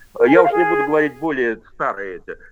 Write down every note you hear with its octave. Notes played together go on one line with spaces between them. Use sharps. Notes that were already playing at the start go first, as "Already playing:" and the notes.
A#4
G#5
A#4
F5
G#4